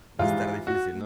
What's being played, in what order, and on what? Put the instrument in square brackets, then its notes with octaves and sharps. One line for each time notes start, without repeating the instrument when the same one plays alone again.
[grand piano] G#2 E3 G3 F4
F#4